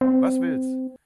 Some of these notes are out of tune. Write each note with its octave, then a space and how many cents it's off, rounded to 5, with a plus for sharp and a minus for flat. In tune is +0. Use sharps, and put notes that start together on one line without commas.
C4 -15